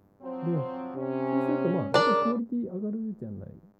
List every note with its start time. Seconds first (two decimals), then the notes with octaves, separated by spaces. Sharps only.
0.21 F3 F#3 C4
0.96 C3 C#4
1.94 C#3 D4 A#4 D5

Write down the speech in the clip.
で、そうするとまあやっぱりクオリティ上がるじゃないで